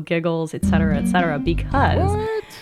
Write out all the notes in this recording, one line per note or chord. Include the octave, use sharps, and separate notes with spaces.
A1 E2 G3
F#3 A#3
C4
G1
F1 B2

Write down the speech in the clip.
Giggles, etc., etc. because What?